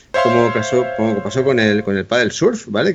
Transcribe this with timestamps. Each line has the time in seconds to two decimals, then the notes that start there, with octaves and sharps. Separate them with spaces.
0.14 C5 C#5 E5 F5 C6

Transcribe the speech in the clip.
como, caso, como pasó con el, con el paddle surf, ¿vale?